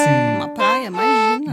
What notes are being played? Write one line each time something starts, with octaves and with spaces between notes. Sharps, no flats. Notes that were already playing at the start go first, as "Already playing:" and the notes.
Already playing: D4
C5
A4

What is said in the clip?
Sim. Uhum. Uma praia, imagina.